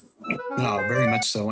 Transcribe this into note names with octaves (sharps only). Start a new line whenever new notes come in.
E6
B4
C#4
G#4
C5
D5
F#5